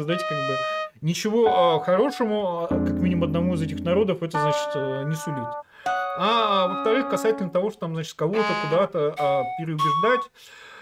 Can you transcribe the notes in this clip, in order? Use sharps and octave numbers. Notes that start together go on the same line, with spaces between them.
D#5
F#5
F2 G#3 C4 D4
D4
C#5 F#5 D#6
C#4
G#3
F#5
C#6